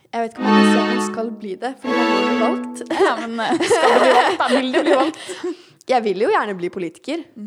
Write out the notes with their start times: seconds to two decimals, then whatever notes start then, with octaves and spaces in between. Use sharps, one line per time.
0.38 G#3 D#4 F#4 A4
1.86 B3 E4 A4 C#5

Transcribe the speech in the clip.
jeg vet ikke om man kan si at man skal bli det, fordi man må jo bli valgt. Ja, men eh, skal du bli valgt? Da vil du bli valgt. Jeg vil jo gjerne bli politiker,